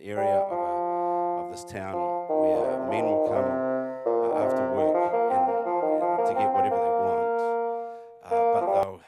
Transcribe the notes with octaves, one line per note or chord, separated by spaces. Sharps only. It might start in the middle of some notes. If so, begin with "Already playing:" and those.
G3
F3
F3
D#3
A#2
C3
F3
D#3
A#2
C3
A#2
D#3
C3
D#3
F3
A#3
C4
A#3
F3
D#3
F3
A#3
C4
C4
A#3
A#3
F3
G3